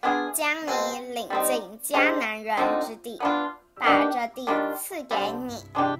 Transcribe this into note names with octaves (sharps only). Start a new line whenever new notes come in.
B3 D4 F4 G#4
B2 G#3 C4
G3 C4 D#4
G#3 D4 G4 C5
D3 F3 C4 D#4
B3 D4 F4
D#3 B3 D4 G4
D#3 G3 D4 F4
D3 G3 C4
G#3 D4 G4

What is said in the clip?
将你领进迦南人之地，把这地赐给你。